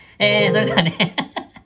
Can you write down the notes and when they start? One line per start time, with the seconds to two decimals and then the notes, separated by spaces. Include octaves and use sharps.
0.22 C3 C5
0.31 A#4
0.39 D#3 G#4 C5
0.55 C3